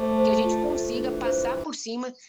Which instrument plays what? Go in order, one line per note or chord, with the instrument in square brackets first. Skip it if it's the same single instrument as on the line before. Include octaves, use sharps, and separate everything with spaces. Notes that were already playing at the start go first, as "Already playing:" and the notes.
Already playing: [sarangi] A3 [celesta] C5 D6
[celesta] C5
F4
A4
[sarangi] E3 [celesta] D4
[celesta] C5